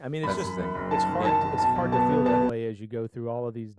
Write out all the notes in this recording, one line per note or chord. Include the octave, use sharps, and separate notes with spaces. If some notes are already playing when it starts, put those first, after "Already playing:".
F#2 B5
F#2
F#2
F#1
D#3 A5
F#2
D#3 A5
D#3
B1 A5
B1
B3 A5
B3
B3 A5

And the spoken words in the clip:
I mean, it's That's just insane. it's hard it's hard to feel that way as you go through all of these